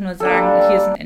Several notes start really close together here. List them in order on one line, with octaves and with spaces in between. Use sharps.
A4 D4 A#3 G3